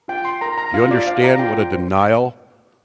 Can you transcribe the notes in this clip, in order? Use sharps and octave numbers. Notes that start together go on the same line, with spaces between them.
F4 G5
C6
A#4 A#5
A#5
F4 F5
D5
C5 F5
A#5
F4 G5
C5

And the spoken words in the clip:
Do you understand what a denial